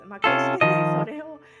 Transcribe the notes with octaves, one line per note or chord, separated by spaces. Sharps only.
C3 C#4 F4 A4
D#3 F3 D#5